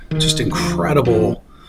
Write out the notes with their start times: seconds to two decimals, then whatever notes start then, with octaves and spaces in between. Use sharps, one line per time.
0.11 D#3
0.50 D2 F3
1.05 A#1 F#2 D#3 F3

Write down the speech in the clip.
just incredible